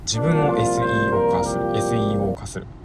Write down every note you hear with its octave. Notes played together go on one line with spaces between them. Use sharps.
C2 A#2 F3 D4
F4
C5
A#4
G4